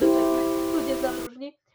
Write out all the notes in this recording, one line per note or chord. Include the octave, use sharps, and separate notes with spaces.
E4 G4 C5